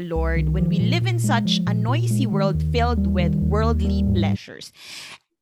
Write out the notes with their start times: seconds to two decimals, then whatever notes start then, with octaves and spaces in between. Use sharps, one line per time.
0.16 C2
0.37 D#3
0.59 F3
0.80 A#2
1.02 A#2
1.24 G#3
1.46 F3
1.67 A#2
1.89 A#2
2.11 G#3
2.33 D#3
2.55 D#2
2.76 D#2
2.98 G3
3.19 D#3
3.41 D#2
3.63 D#2
3.85 G3
4.07 G#2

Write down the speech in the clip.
Lord when we live in such a noisy world filled with worldly pleasures.